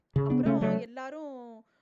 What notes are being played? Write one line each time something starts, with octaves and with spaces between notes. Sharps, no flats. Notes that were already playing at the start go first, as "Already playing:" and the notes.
C#3
B3 D4
C#3 A3 C#4
F#3 A3